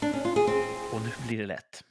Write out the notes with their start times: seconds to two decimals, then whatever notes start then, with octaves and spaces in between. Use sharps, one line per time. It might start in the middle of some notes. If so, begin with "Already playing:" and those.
0.02 D4
0.13 C#4
0.25 F4
0.36 G#4
0.47 C4